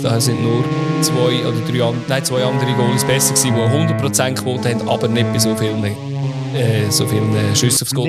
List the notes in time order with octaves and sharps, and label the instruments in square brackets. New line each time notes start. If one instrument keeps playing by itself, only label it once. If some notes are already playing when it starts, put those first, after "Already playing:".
Already playing: [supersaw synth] C#3
[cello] D#3
[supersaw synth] E3
[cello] C#3 [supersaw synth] G#3
[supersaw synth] C4
[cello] A2
G#2
[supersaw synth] A3
[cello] A2
[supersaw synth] C#3
C3
[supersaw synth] C3 [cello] D#3
[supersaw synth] C#3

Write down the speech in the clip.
Da sind nur zwei oder drei, nein, zwei andere Goalies besser gewesen, die 100% Quote haben, aber nicht bei so vielen, äh, so vielen Schüssen aufs Goal.